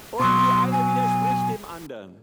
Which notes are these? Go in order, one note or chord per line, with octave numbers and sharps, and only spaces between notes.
B2 F#3 C6
G#5